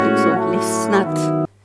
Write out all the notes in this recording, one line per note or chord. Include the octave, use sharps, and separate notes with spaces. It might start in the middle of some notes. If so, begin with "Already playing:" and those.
Already playing: A2 G#3 C#4 F#4
A2 F#3 A3 C#4 F#4
D#3 F#3 B3 E4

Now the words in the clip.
liksom lyssnat.